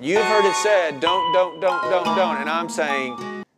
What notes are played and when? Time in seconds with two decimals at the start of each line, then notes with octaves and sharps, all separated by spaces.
0.16 F#4 C5 D#5 A5 A#5 C#6 D#6
1.07 B5
1.68 G#5 C6 F6
1.83 F#4 B4 D#5
2.05 A3 A#3 G#5 A#5 B5 D6
2.88 G#5 D6
3.18 G#3 F#4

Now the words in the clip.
You've heard it said, don't, don't, don't, don't, don't. And I'm saying